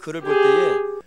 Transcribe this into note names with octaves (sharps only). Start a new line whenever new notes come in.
G4 G#4